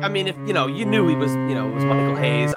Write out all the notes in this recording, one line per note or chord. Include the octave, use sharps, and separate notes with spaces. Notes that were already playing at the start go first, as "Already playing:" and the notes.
Already playing: D3
C#3
C3
C#3
D3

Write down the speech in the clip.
I mean, if you know, you knew he was, you know, it was Michael Hayes.